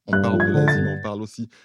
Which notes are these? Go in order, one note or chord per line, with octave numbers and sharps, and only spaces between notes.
G2 F#6
F3
G#6
D3
A6
G2